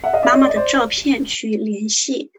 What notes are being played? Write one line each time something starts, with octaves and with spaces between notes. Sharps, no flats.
E5 F#5
D#5 F5
D5 E5
C#5 D#5
D5
D#5
C5 D5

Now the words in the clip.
妈妈的照片去联系。